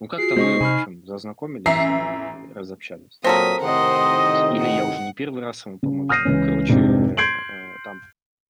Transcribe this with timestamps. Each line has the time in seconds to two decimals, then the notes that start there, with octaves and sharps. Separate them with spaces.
0.18 F4 F#4 G#4 C7
0.37 G#3 D#4 C5 D#5 C#6
0.61 C3 G#5 B5 F6
1.66 A1 E3 E5 A#5 C7
3.24 A#2 F#3 A#3 C4 A4 A#4 D#6 B6
3.62 A2 C3 D#3 C5 D#5 F#5 C6
4.59 F#5
5.83 C#3
6.09 D#6 F6 G6 A#6 C7 D#7
6.25 C#2 E3 C#4
6.67 F2 G#2 C3 D4 D#4
7.17 C6 G6 G#6 C7 D7 F#7